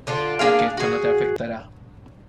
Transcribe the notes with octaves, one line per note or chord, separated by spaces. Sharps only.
D3 D4 F4
A#3 D4 G#4 F5
F#4 G#4